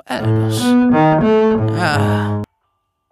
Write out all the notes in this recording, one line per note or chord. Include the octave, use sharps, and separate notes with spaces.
A2
B3
D#3
A3
A2
G#2